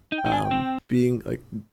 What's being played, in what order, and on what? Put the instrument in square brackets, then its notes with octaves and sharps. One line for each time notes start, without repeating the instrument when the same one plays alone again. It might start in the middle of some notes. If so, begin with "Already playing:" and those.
[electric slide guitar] D#4
[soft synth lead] G5
[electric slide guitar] D#4
[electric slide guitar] D4 [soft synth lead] G#5
[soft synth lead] G5
[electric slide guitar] C4